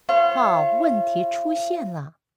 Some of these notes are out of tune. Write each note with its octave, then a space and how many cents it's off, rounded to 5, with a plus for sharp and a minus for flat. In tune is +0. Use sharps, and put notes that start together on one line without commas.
F4 -40 C#5 -45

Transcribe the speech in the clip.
哈，问题出现了。